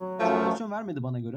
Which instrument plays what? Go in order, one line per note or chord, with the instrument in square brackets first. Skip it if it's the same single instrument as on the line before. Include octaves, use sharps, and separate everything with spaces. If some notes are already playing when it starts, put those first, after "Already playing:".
Already playing: [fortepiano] F#3
[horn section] F#2 F3 A3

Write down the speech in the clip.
Çok pozisyon vermedi bana göre.